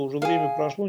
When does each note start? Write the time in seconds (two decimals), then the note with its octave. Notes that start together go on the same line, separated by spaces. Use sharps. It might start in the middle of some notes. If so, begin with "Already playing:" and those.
0.22 G#4 F5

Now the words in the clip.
уже время прошло,